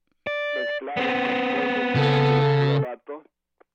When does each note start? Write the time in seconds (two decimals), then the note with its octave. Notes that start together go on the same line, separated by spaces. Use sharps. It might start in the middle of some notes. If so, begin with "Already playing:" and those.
0.27 D5
0.97 B3 C4
1.95 C#3 C#4 A4